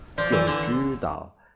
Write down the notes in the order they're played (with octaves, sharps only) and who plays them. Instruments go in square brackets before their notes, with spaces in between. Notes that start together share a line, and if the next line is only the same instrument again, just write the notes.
[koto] F3 [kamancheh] D5
[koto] E3
D3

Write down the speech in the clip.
就知道